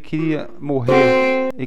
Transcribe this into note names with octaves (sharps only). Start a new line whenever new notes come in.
F4
C4 F#4 A4 C5 F#5